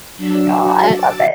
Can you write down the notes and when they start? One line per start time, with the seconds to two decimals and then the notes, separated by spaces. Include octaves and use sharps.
0.17 F#3 D4 E6
0.57 F#4
0.89 A5 D6 E6 A6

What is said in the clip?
Oh, I love it.